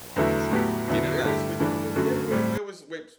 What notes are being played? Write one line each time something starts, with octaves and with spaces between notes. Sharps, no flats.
E2 D3 F#3 A3 E4
A2 F#3 B3 E4 G4
E2 D3 F#3 B3 E4
G2 D3 A3 E4 G4
G2 E3 A3 D4
F#2 D3 F#3 A3
A2 G3 C4